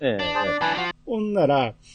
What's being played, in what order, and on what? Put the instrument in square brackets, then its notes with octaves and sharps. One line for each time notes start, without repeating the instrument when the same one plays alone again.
[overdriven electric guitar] D4
[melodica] G#4 C5 A5
D5
[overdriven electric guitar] E3 D4 [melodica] B4 G#5 A5
[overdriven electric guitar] F3 [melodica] F#4